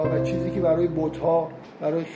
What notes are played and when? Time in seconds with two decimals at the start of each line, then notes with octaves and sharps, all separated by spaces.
0.04 C2 C3 E4 C5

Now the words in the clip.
و چیزی که برای بتها برای